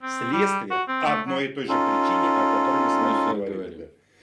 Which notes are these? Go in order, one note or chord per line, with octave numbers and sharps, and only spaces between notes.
C4
G3
F#4
C4
A3
F#3
C#4 D#4 F4 A4